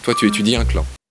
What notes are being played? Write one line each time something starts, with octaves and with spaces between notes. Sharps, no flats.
D6
G#3
B1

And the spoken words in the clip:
Toi, tu étudies un clan.